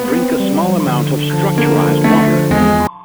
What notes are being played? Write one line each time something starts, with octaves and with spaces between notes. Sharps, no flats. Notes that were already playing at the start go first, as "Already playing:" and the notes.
Already playing: B3
C4
G3
F3
D3
D3
F3
D3 A#3
F3
D3 A3
F3
E2 G#3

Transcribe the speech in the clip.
drink a small amount of structurized water.